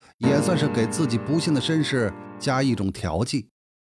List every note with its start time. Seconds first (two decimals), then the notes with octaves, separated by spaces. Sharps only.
0.23 G2 A#2 F3 G#3 A#3